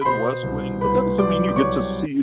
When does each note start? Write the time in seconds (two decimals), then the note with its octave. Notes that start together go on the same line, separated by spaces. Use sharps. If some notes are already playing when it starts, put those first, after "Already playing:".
0.01 B5
0.05 B2 C5 C6
0.43 C2
0.81 C2 B4 B5
1.18 F#3 D5 D6
1.49 D6
1.56 C2 C#5 C#6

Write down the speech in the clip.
in the West Wing, but that doesn't mean you get to see